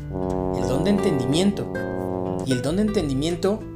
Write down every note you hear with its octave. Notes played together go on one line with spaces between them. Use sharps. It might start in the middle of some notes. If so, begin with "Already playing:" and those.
F#2
F#2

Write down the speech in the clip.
El don de entendimiento y el don de entendimiento